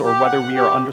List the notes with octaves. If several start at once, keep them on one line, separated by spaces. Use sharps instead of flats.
G4
F#5
G4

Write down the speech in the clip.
or whether we are under